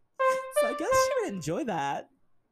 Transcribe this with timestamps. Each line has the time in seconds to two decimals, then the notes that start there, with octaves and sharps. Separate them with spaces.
0.20 C5
0.56 D5
0.91 C5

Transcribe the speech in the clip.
so I guess she would enjoy that.